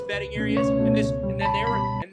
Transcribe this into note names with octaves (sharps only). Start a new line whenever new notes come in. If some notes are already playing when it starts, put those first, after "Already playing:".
Already playing: B4
C#2
B2 A3 C#4
C#2 C#5
B2 A3 C#4
C#2
B2 G3
A5
C#2 B5
B2 G3 B5